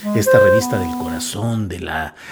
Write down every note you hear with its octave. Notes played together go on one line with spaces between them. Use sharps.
G#3
C5
B3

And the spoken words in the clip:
esta revista del corazón, de, la,